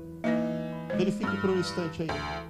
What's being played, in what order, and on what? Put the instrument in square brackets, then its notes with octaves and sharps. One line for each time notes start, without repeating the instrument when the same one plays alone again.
[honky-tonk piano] E3 D#4 [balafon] A#3 D#5
[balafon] G#3 C5
[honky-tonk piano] G2 F6
D2